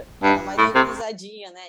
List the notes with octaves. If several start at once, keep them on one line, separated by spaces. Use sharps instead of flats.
G2
A2
C3